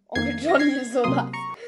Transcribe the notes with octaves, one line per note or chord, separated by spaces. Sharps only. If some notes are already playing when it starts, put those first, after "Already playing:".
F2 D#3 A#3 G#6 C7
A#6
G#6 C7
C3 F#3 A#3 C6 D#6
A#5 C#6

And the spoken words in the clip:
Onkel Johnny ist so nice.